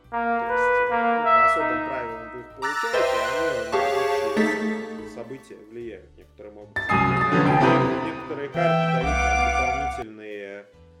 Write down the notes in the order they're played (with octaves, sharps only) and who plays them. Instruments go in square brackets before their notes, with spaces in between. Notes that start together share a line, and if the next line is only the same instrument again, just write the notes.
[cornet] A#3
B4
A#3
E5
D#4
[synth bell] A#5 D6 E6 F#6 A6 A#6
B4 C5 D#5 E5 G5 C6
F#6
G4 G#4 C#5 F5 A5 C#6
A3 D#4 A4 A6 B6
[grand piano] A6
C2 F#2 G#5 D#6 C7
D#6 A6
D3 F3 F#3 B3 C#4
F1 G5
C3 C4 E4 G4 B4 A#5
[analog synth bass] E3 [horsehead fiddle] B3 E5 [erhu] G5
[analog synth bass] C2 [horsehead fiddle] B3 F5 [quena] F#5 [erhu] D6